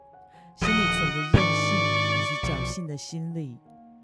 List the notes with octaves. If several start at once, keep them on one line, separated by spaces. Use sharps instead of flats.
D#1 F3 D#5 F#5
G#2 D#3 D4 D5 C#6
B1 F3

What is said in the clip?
心里存着任性以及侥幸的心理。